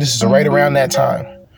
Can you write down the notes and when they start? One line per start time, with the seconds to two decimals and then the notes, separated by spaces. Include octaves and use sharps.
0.21 G3
0.51 F4
0.94 C#5